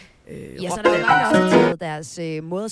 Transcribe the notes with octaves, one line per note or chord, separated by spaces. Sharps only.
F4 C5
F#5 G5 A#5 B5 E6 F#6
F#3 D#4
E3 G#3 B3 F4 A#4